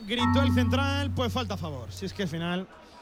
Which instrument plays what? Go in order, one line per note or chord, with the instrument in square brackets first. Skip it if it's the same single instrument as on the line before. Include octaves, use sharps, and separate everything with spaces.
[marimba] F#2 B3 A5 C#6 E6 A#6